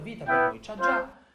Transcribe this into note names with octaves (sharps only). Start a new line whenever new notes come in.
B3 E4 B4 E5 G5
C4 F4 C5